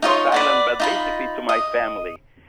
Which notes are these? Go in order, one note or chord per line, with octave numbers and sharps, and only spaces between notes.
D#4 F4 C#5 C6
B4 D5 F#5
D#4 F4 B5
D#5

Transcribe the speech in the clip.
was silent, but basically to my family.